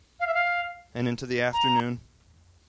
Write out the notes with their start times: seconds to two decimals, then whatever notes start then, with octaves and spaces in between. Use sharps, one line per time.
0.20 F5
0.27 E5
0.34 F5
1.53 A#5